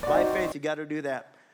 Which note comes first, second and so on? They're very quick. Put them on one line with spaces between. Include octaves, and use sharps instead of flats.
D5 F#4 D#4 C4